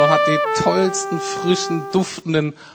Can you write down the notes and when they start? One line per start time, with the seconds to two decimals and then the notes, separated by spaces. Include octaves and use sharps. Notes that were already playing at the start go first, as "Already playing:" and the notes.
Already playing: D5
0.45 A4
0.85 G4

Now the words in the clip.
und hat die tollsten, frischen, duftenden